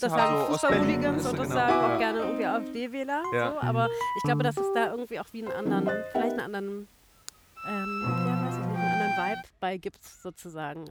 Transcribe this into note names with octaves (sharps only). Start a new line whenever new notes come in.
D#5 G5 A#5 C6 D#6 E6
F#1 D3 F#3 D5 E6 A#6
E4 F#4 E5 G#5 D6
C4 D#4
C6
B2
A#4
B5
D3
G4
C5
D#3 E3 F#3 C4 D4
C5 D#5 F#6 A6
B3 D#4 G4 A#4 E5 F#5
E6
B2 F3
G5